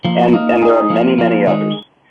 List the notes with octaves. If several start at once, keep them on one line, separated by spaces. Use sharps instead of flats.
F3 A#3
A#3 D#4
D#4 G#4
F3 A#3
F3 A#3
D#3 G#3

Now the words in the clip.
And, and there are many, many others.